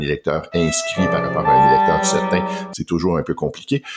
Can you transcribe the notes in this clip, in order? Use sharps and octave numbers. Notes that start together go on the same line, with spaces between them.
E5
C#2 C3 F3 D5
G3 A5
E2 F#3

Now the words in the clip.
électeur inscrit, par rapport à un électeur certain, c'est toujours un peu compliqué.